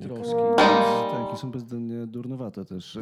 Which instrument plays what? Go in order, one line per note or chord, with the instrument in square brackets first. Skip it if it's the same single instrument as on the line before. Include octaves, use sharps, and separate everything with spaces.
[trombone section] A#3
[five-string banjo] G3 G#3 D#4